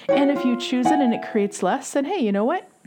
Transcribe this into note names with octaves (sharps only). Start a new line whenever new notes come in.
F#4 G4 C#5
F4
E4 F#5 G#5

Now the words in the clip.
And if you choose it and it creates less, then hey, you know what?